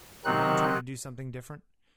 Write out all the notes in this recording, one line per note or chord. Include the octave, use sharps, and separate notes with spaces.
C3 D#3 F#3 C4 D#4 F#6